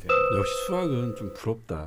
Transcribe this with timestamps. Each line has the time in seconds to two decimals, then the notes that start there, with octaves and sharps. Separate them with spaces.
0.09 B4 C5 D#6 E6 E7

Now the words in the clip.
되는 거죠. 역시 수학은 좀 부럽다.